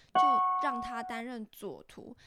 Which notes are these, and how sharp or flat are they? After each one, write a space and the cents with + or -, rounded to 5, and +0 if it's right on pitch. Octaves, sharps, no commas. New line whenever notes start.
F#5 +0 C#6 -15